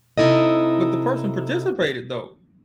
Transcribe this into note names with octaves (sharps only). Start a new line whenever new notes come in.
C3 D#4 E4 A4 D#5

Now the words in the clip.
But the person participated though,